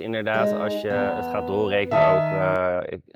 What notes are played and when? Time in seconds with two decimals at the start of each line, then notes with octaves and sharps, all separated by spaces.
0.34 G#3 D#4
0.90 E2 B3
1.91 D#3 E5 A5 D#6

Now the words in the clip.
Inderdaad, als je het gaat doorrekenen ook uh,